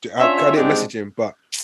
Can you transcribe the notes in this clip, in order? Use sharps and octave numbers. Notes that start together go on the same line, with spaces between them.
C#4 D4 F4 E5
G#2 G3 G#3 C4 D4 G4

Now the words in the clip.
I, I didn't message him, but